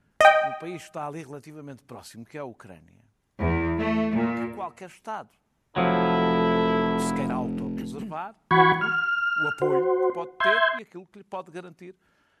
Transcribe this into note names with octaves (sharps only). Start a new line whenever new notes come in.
D#5 G5
E2
A3
A#2
F1 F3 F#3 E4 A4
E3 F#4 F#5 B5 C#6 G#6
F6
F#4 C5
E5 C6 G6 G#6